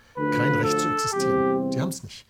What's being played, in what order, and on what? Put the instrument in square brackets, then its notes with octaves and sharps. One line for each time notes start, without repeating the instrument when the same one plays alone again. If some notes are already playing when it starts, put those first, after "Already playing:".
[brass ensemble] D2 D3 F3 B4
A4
E2 C3 G3 C4 G4